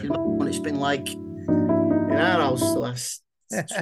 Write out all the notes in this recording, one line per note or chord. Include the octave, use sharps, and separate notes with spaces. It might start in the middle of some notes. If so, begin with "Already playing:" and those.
Already playing: D#2 C#3 F#3 B3 D4
E4
A#2 F#3 A3 D4 F#4
G#2 F3 A#3 D4 D#4 F#4
E4
D#4
E4
E4